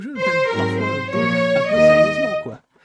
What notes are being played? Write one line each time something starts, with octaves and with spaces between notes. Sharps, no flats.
C5
G#2 F#3 C4 A#4
C5
A#2 F3 A#3 C#5
D#2 D#3 A#3 D#5